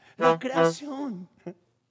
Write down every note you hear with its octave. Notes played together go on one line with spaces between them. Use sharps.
E3
E3